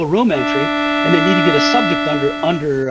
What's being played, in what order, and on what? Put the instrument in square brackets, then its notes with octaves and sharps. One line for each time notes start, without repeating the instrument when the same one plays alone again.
[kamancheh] D4 E5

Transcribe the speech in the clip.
a room entry and they need to get a subject under under